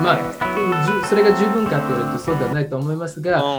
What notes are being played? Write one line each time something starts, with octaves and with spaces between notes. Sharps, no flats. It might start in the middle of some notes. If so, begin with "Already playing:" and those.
Already playing: E3 B3 F#4
F#3 B3 E4
F#4
A4
B4
F#3 A3 C4 A4
D3 A3 C4
E3 G3 B3